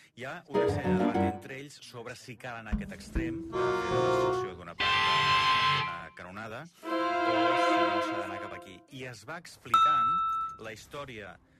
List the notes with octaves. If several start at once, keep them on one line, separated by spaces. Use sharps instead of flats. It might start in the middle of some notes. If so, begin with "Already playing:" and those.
D#4 E4 G#4 A#4 B4 D5
F2 G#2 D3
F2 D3 F#3
G3 A#3 B3 C#4 D4 F4
F#2 G3 E4 F4 F#5
G3 G#3
D#4 E4
B2 F#3 A#3 F4
B2 D3 E4 F#4 C5
G4 A4 C6
E4 F4 C5 F5
E6